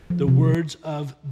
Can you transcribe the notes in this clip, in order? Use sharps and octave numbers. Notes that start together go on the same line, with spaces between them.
F3
C3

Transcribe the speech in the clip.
the words of